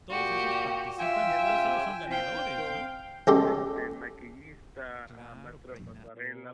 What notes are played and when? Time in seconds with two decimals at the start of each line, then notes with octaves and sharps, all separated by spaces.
0.10 A#2 F#4 G4
0.99 F4 E5 G5 G#5
2.11 C4 F5 G5
3.27 C#2 G4 A4 D#5 C6